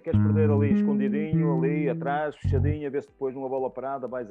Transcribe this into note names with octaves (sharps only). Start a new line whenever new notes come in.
G#2
G#3
E3
F#1